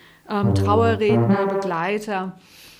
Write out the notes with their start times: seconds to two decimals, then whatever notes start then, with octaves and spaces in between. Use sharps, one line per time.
0.43 A#2
0.49 G2
1.09 A#2
1.29 G3
1.48 G3